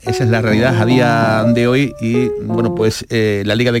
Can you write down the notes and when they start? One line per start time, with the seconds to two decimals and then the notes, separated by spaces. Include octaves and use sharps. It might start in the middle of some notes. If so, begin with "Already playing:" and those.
0.07 F#4
0.50 F1
0.67 F3
0.90 D3
1.22 B1
1.43 D5
2.14 G#4
2.49 F3
2.79 A4